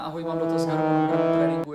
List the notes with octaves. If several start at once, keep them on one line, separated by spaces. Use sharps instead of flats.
E3
D#3
E3